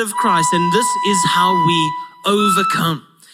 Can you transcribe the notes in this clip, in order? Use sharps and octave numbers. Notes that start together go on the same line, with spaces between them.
B5
E6